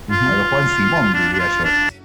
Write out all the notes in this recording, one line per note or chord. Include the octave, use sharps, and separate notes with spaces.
F4
D4
D4
F4
D4